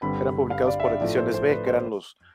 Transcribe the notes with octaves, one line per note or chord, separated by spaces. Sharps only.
G1 G2 D3 G3 C4 B5
F5
D5
E5
D5
A2 F3 A3 D5
C5
C5
B4
C5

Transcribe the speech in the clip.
eran publicados por Ediciones B, que eran los,